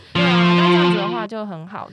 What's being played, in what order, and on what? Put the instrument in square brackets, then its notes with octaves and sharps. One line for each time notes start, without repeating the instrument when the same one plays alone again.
[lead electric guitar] F3